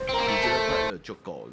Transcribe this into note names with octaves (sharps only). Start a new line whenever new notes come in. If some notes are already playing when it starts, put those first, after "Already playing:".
Already playing: C5 C6
C4 A#4 A#5
A#3
A3
A4 A5
C5 C6